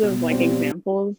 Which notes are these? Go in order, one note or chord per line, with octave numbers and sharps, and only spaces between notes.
B2
G3 C4 F4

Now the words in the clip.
of like examples